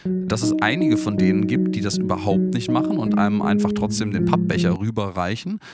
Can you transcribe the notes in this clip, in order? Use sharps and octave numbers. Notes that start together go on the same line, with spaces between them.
F#3
D#4
D#4
F#3
F#3
F#3
F#3
D#4
G#3
G#3
A2
F3
F3